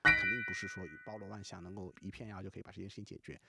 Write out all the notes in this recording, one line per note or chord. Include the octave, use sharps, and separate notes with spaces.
F#6 A#6 B6 D7